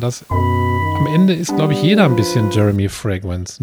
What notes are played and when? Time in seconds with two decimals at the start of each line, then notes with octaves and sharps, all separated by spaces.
0.31 F#2 B2 B5
0.81 D#3
1.49 G3 B3 D4
2.06 F3 B4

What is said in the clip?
dass am Ende ist, glaube ich, jeder ein bisschen Jeremy Fragrance.